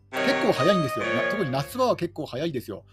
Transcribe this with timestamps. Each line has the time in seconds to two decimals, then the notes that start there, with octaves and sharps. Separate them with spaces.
0.13 C3 D#3 F#3 C#5
0.57 D#5
1.00 A#2 F3 C#5